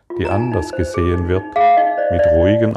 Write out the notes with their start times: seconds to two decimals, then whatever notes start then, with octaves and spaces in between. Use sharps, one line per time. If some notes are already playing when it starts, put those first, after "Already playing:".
0.10 F4
0.25 A#5
0.31 D#4 G#5
0.52 D#4
0.73 C5
0.94 G#4
1.14 D#4
1.36 D#4
1.56 G#4 F5
1.77 D#4 D#5
1.98 C5 D5
2.19 D#4 D5
2.41 D#4